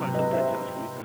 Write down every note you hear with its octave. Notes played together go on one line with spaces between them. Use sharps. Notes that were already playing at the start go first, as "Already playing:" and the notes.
Already playing: C3 F#3 C4 B4
B4 D#5
C5 E5